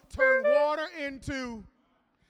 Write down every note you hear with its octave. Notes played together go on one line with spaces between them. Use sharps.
C5
D5